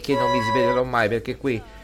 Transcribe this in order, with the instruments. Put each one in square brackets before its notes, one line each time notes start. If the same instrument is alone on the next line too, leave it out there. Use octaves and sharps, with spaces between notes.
[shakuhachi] C#5 [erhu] B5